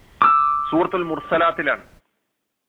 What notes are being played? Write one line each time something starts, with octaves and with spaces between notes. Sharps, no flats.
D6 E6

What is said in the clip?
സൂറത്തുൽ മുർസലാത്തിലാണ്.